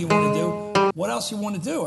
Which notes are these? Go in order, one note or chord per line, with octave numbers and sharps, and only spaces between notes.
G#3
G3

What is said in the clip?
you want to do. What else you want to do?